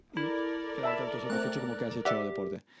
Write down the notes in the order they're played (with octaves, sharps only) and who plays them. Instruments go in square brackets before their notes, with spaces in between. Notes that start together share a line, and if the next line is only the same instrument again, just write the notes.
[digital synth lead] E4 [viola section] A4 A#4 D5
[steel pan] E5 A5 B5
[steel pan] A3 C4 [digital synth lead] F#6
[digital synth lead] G4 [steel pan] D5 E5 F#5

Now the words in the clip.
quedarte autosatisfecho como que has hecho deporte.